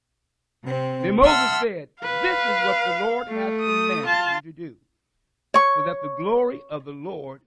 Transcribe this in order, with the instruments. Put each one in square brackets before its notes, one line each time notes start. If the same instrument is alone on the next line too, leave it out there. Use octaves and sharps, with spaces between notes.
[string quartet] C3 C4
E5 F#5 A5 C6 E6 F6
[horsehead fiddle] B4 [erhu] F5
[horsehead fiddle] A3
[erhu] D#6
[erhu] F4 [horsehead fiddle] A5
[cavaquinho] C#5 C#6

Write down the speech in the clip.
Then Moses said, This is what the Lord has commanded you to do, so that the glory of the Lord